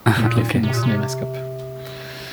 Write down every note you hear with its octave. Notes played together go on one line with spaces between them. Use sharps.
A#2
C3
A#2
C3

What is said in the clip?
Donc les films en Cinémascope.